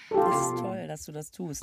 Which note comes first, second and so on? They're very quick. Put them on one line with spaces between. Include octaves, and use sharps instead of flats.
A4 G4 F4